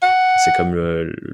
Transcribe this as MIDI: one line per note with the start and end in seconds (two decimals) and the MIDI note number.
0.02 0.70 78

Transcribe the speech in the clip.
C'est comme le,